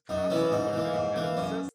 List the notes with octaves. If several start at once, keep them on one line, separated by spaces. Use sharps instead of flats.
F#2 D#4
E3 B3 C#4 E4
G#2 D#4
E3 A#3
G#2
E3 A#3
F#2 C#4